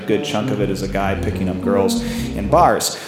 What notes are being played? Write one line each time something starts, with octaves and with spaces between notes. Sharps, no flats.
D3
C3
F1
F#1
F2
F#2
A#3
F#1
C2
C#3